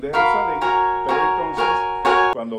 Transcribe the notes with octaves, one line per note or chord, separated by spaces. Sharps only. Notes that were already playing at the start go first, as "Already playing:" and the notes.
F#4 A#4 F5 B5
F#4 A#4 C#5 G#5
F#4 A#4 C#5 G#5
F#4 A#4 C#5 G#5
F#4 A#4 C#5 G#5